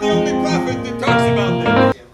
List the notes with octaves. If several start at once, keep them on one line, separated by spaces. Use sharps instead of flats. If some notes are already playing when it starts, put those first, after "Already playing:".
Already playing: G#3 C4
F3
C4
F3
A#2
A#3
C3 A#3
C3
F3
G#2 A#3
C4